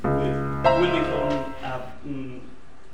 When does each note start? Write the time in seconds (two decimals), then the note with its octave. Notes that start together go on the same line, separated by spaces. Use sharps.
0.04 C#2
0.64 C5 E5 A#5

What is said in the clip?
will, will become an mm,